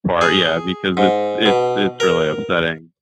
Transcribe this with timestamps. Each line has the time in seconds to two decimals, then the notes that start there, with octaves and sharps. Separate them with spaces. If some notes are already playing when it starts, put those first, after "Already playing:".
0.21 G#4
0.97 G#2
1.46 B2
2.00 A#4